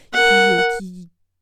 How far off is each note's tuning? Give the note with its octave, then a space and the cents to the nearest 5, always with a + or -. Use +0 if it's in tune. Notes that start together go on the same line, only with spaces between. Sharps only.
A#4 +0 F#5 +0